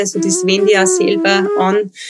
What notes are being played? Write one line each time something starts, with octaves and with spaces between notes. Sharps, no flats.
E4
F#4
G4
G4
F#4
F4
E4
F#4
G#4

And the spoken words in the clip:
Also das wende ich auch selber an.